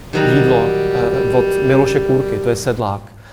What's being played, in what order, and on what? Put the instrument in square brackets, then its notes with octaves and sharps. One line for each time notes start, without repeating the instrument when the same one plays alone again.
[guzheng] D#3 F#3 A#5 [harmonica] G3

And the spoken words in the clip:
jídlo eh, od Miloše Kůrky, to je sedlák.